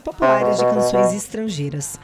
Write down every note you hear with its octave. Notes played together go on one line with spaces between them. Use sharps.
C3
B2
B2
B2
B2